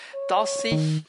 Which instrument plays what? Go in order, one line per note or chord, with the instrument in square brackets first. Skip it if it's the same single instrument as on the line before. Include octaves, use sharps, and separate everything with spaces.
[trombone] C#5
[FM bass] D#3